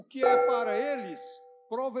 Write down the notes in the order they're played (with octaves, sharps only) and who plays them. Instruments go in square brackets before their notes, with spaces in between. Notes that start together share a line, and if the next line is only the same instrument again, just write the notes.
[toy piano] B4 G5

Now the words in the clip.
que é para eles prova